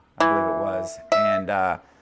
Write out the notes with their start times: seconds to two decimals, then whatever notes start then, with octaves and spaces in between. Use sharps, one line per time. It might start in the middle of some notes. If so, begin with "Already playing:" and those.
0.20 E3
1.12 E5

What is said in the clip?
I believe it was, and uh,